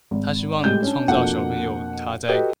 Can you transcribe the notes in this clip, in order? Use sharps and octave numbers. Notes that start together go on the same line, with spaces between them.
G#1
A2 G3 G#3 G6
C#4 D4
F2 B2 A#3 D4 F#5
F#4 G4 A4 B4 D#5 G5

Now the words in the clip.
他希望创造小朋友他在